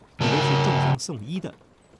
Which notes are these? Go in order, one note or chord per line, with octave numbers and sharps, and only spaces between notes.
C#3 A#4 C#5